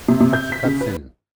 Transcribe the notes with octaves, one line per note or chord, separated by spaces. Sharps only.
C3
C3
G6
B6
C#3
B4